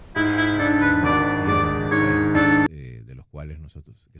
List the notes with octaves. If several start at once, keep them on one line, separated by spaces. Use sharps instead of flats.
G#2 E4
E4
D4 A4
B4
G#1 D5
G#3 D5
G#2 C#5
D4 A4